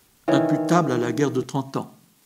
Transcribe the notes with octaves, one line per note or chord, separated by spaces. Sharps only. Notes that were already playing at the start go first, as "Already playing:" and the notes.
D#3 E3 C#5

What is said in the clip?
imputable à la guerre de Trente Ans